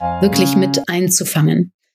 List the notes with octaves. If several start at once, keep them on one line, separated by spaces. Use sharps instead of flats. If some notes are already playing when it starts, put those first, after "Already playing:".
Already playing: F2 F5 G#5
C#3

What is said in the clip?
wirklich mit einzufangen.